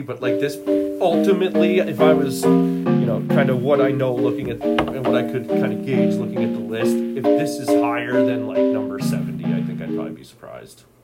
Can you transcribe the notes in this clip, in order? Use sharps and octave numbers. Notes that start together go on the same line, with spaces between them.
D4 G4 D5
D4 G4 D5
G#3 D#4 A#4 D#5
G#3 D#4 A#4 D#5
F3 C4 G4 A#4 F5
F3 C4 G4 A#4 F5
D3 G3 A#3 F4 C5
D3 G3 A#3 F4 C5
D4 G#4 C5
D4 G#4 C5
A#3 D#4 G#4 D5 F5
A#3 D#4 G#4 D5 F5
F3 G#3 D#4 G4 D5
F3 G#3 D#4 G4 D5
A#3 F4 C5
A#3 F4 C5
D4 G#4 D5 F5
D4 G#4 D5 F5
C4 G4 D5
C4 G4 D5
D3 F3 A#3
D3 F3 A#3
A#3 D#4 G#4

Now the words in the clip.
but like this, ultimately, if I was, you know, kind of what I know looking at and what I could kind of gauge looking at the list, if this is higher than like number 70, I think I'd probably be surprised.